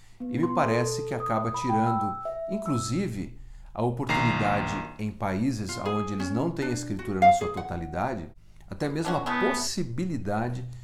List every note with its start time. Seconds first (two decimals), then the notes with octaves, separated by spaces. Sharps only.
0.20 B3
0.43 C6
0.66 A4
1.20 D#6
1.54 B5
1.69 G5
1.87 E6
2.25 E5
2.66 E6
4.09 A#1 D#3 A#5 C7
5.69 F4
5.86 G#4
6.20 C#4
6.62 D4
6.99 F#4
7.22 F5
7.41 G#4
7.57 F#5
9.05 D3 C#4 F#4
9.26 G#3 A3 B3 E4